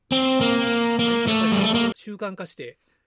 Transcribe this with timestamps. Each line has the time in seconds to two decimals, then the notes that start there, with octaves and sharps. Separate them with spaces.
0.12 C4
0.41 A#3
0.99 A#3
1.27 A3
1.52 G3
1.63 A3
1.74 A#3